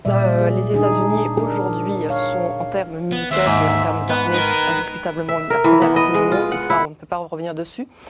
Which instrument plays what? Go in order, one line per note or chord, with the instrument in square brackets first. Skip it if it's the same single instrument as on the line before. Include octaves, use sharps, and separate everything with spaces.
[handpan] A#2 G3 D5 E5
G#4
D4 D#4 G#4
D4 A#4
C#5 F5
[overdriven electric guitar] B3
[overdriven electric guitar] D#2 C5 [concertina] E5
[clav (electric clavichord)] G#2
[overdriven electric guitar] B3 [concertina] B4
[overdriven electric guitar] D#4 A#4
[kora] E5
A#4
E3
B3
D#5
G#3
F4
F#5
E4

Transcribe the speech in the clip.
Euh, les États-Unis aujourd'hui sont en termes militaires et en termes d'armée indiscutablement la première armée au monde et ça on ne peut pas revenir dessus.